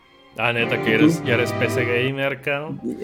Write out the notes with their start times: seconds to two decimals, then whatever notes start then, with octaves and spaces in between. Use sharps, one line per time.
0.59 D3 F3 F4 G4
1.24 G#2 B2 E4 G4 D#5